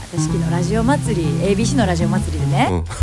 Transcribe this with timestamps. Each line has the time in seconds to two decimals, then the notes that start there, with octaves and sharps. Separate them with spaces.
0.17 D#3
0.28 C2 E3
0.47 C3
0.67 C2
0.87 C3
1.05 C2 D#3
1.24 C3 E3
1.43 C2 F#3
1.62 C3
1.82 E2 E3
2.01 C#3 G#3
2.20 E2
2.40 C#3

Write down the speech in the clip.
私昨日ラジオ祭り ABC のラジオ祭りでね、うん。